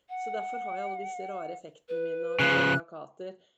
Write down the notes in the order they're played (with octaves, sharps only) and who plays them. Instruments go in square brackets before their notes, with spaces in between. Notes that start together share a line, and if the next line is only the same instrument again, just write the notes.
[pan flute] F#5
B4
[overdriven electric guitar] C#3 F3 [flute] F#6